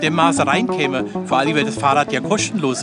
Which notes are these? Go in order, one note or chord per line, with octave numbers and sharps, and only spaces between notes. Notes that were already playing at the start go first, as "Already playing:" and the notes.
G#2
C#4
G#2
F#3
F#3
F#3
G#2
F#3
E3
A3
A3
A2
A3
A3
E3
A2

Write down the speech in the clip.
dem Maße reinkäme, vor allem weil das Fahrrad ja kostenlos